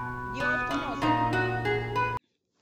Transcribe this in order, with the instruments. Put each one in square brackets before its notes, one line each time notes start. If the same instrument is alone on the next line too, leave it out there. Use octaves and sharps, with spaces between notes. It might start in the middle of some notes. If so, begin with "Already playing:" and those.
Already playing: [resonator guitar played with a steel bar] B2
B3
C#4
A#2 D#4
F#4
G#4
B4